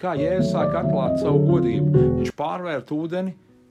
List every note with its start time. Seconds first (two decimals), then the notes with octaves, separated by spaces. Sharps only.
0.16 D#2 C#5
0.38 D#3 F#3 A3
0.60 D#2 D5
0.82 D#3 F#3 A3 E5
1.05 F2 D#5
1.21 G#4
1.27 D3 F#3 A4
1.49 F2 F4
1.72 D3 F#3
1.94 E1 F#4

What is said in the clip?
Kā Jēzus sāk atklāt savu godību, viņš pārvērt ūdeni